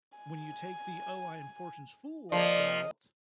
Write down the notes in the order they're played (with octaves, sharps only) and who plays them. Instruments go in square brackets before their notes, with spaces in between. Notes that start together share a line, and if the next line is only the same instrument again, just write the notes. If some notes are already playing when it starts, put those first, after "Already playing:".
[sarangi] G#5
[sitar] F3 A#3 [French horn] D5 [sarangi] D#5